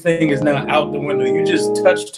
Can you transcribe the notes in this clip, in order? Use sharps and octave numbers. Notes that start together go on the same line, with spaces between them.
D#2 D3 G#3 D#4 C5
F4
A#2 G#3 D#4 G4
G#4